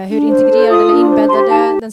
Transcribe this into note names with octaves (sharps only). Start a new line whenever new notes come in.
D4
C5
A4
F4 D#6
D4
C5
G4 C6
D#4 A5